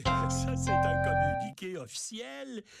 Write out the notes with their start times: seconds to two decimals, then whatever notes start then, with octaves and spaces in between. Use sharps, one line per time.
0.05 F1 C4 C5 F5
0.67 C5 D5 G5